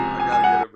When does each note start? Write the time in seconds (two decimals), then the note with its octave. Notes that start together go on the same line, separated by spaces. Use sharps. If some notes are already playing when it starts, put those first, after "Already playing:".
Already playing: C#2 C3 F3 G#5 A#5
0.20 G#5
0.32 G#5
0.44 F#5